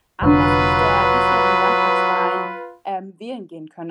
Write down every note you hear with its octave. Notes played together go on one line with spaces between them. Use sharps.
F1 D3 F#3 D4 F4 B4